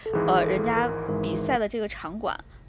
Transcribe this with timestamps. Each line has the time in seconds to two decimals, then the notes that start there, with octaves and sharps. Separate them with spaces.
0.06 A4
0.13 G#1 G#2 E3 G#3 G#4
0.45 A4
0.77 A#4
1.08 G#1 G#2 E3 G#3 A#4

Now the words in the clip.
呃人家比赛的这个场馆。